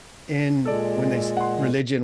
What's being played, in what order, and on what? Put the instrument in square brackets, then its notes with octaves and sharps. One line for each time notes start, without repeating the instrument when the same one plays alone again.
[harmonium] A#2 G#3 [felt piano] A4 D5
[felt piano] F#5 C6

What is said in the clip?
in when they religion